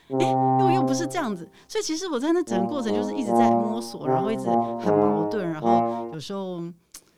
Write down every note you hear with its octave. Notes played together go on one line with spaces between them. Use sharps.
C3
A#2
G#2
A#2
C3
A#2
G#2
A#2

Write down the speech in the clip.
哎，又又不是这样子。所以其实我在那整个过程就是一直在摸索，然后一直很矛盾，然后有时候。